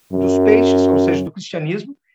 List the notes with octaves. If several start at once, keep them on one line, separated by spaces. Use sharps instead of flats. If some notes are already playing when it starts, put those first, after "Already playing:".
F#2